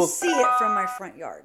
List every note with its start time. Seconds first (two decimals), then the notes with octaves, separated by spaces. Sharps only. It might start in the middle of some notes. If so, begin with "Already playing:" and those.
0.22 G5
0.27 F#5
0.33 B5
0.38 F#5
0.43 D#6